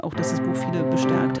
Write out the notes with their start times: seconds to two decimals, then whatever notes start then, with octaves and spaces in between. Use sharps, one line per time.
0.14 A2 C3 A3 C4 G4
1.03 D3 G3 C4 G4